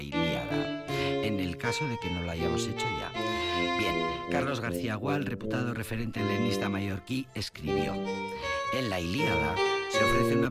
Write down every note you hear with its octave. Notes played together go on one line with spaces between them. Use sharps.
E3 D4
D3 E4
C#3 F4
A#4
A4
A#2 G4
A4
A2 F4
F2
E2
F2
F2
G2
A2
G2 F4
G2 G4
A#4
C#5
A2 A#4
G4
A#2 C#5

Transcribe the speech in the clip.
Ilíada, en el caso de que no lo hayamos hecho ya. Bien, Carlos García Gual, reputado referente helenista mallorquí, escribió. En la Ilíada se ofrece una